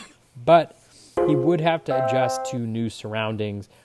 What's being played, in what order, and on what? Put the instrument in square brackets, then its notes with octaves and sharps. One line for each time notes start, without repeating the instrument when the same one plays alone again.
[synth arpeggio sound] F4 G#4 C5
[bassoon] C4 [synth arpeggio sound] E5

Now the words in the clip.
but he would have to adjust to new surroundings,